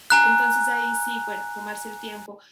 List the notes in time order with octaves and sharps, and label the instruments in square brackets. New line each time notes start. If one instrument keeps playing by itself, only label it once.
[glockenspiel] G#5 A#5 F#6